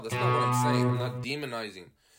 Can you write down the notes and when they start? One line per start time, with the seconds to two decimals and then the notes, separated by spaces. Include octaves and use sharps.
0.12 B2